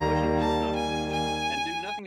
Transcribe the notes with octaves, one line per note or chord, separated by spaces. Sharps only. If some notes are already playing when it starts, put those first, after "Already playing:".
Already playing: D#2 D#3 G3 A#3 A#5
A5
G#5
G#5